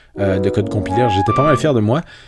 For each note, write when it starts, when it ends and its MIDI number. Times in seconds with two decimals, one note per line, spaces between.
0.16 0.53 63
0.16 0.53 66
0.16 0.53 71
0.57 1.10 45
0.57 1.10 58
0.57 1.10 61
0.91 1.26 80
1.28 1.67 42
1.28 1.67 48
1.28 1.67 57
1.28 1.56 86